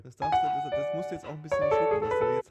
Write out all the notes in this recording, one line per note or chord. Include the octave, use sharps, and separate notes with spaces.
G#5
F#5
D5
C#5
D5
A4
G#4
A4
B4
A4